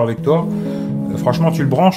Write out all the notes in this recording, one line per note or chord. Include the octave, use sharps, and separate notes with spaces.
E3
G#3
C#4
C#3
E3
E3
C#3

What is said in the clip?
avec toi, franchement, tu le branches,